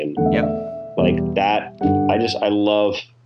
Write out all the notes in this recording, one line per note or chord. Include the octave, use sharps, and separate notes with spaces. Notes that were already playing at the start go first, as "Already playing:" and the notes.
E2 D3 A3 F#5
E5
D5
E5
E2 B2 G3
G2 D3 G3 F#5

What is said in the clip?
And Yep. like that, I just, I love